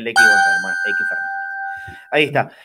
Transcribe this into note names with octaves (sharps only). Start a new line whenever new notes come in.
G5 F#6 G6